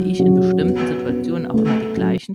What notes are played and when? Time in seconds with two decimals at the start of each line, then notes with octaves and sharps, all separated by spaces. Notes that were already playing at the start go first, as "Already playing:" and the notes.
Already playing: F#3
0.19 F#3
0.64 B3
1.09 B3
1.54 A3
1.97 F#3